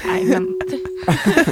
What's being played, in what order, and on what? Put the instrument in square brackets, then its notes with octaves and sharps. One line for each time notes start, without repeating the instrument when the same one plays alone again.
[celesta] F#4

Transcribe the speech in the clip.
Nej men.